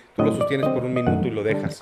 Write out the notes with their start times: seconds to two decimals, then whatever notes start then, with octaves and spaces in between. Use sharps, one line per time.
0.19 A2 F#3 C4 D#5
0.41 D5
0.63 D3 F#3 C4 D#5
0.96 D#5
1.07 F#2 D#3 A3 D4 F#5
1.49 D3 G3 D4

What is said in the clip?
tú lo sostienes por un minuto y lo dejas.